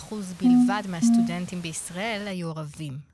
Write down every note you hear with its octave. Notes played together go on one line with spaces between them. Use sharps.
B3
A#3